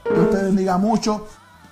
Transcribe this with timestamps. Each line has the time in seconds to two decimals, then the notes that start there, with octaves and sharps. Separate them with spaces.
0.06 A#4
0.10 G#3
0.15 A3